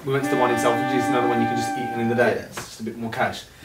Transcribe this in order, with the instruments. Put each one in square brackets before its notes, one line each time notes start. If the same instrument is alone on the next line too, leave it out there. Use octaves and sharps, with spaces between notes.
[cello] D4 [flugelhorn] G5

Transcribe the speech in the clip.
We went to the one in Selfridges, another one you can just eat and in the day. Yeah. It's just a bit more cash.